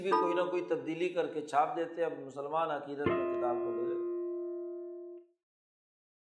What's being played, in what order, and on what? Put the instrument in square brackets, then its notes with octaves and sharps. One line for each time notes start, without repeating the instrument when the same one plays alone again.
[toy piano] D4 D#4 F4 A4 A5 B5
[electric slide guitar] F4 G#4 A4 D#5 E5